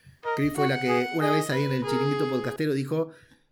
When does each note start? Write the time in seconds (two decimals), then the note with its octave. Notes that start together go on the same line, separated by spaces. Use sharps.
0.24 A#4 D#5
0.57 F#4 F#5
0.88 G#4
1.21 G#4 D#5
1.52 B4
1.84 G#4 A#4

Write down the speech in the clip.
Cris fue la que una vez ahí en el chiringuito podcastero dijo